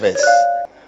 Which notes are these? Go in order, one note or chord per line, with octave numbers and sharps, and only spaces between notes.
C#5 D5 F5 F#6